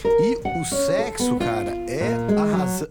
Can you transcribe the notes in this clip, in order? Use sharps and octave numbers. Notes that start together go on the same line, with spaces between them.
A#4
F#5
C#4
A4
B3
F4
A#2
G#3
F#3